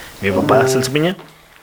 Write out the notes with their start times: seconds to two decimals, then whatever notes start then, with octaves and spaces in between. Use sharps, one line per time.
0.30 C#4
0.36 G#2
0.42 D3
0.49 C3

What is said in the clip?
mi papá, Celso Piña.